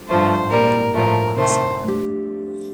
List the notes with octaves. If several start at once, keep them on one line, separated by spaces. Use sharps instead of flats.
G2 F3 A3 C5
A#2 G3 A#4
A2 F3 A3 A#4
C3 D#3 A3 C5